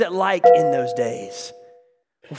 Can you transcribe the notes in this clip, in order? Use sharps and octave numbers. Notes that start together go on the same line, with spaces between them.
B4 F5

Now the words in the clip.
it like in those days? Well,